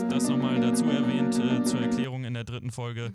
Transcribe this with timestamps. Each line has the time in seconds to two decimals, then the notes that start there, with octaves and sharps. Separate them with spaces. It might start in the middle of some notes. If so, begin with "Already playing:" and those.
Already playing: F#3 A#3
0.09 B2
0.24 D4
0.40 F#3
0.56 A#3
0.72 B2
0.87 D4
1.03 F#3
1.19 A#3
1.35 B2
1.50 D4
1.66 F#3
1.82 A#3